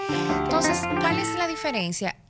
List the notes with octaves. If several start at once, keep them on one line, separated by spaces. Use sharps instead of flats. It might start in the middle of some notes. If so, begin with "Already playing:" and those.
Already playing: G4
D3 F3
D2
D3 F3 C4
D#4
F2 F4
F4
D3 F3
G4
A2 A4